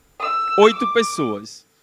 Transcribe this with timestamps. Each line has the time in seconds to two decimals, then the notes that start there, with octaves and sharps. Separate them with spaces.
0.20 E6
0.73 D6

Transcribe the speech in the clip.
Oito pessoas.